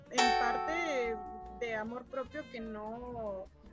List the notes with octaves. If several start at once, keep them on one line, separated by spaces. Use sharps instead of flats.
F#4 A4 G5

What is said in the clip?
parte de, amor propio que no,